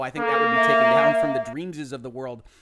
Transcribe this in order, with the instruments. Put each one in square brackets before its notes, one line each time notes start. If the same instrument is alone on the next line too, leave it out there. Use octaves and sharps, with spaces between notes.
[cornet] A#3 [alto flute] A4
[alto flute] E5